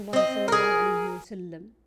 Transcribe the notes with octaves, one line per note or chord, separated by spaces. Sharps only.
C4 D#5
G#4 A#4